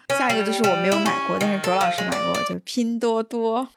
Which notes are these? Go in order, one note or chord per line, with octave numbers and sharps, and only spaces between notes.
C#4
G3
G3
E4
C#4
D#3
A4
F3
G#3
D5
D5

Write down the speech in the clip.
下一个就是我没有买过，但是卓老师买过，就是拼多多。